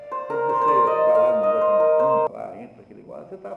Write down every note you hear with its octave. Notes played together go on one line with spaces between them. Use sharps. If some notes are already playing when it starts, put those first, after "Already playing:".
Already playing: D5 F5
C5
A#4
C5
C5
D5
D#5
F5
D#5
C5
A#4
C5